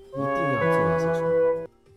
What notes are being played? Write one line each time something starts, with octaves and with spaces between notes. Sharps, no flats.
C#3 C#5
E3 B4